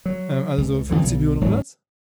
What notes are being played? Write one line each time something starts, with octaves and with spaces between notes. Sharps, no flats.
F#3
C#2
F2 A2 D3 E3
B1
D#1 G#2 F#3